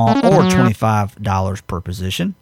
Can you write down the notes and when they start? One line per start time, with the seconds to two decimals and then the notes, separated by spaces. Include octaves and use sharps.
0.07 A3
0.15 C#4
0.23 A#3
0.31 D#3
0.39 F#3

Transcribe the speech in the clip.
or $25 per position.